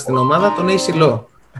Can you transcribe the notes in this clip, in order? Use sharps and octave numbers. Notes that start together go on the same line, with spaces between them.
B5 C6
D4 D#4 A#4 D#5 A#5
C4 D5
D#3 F3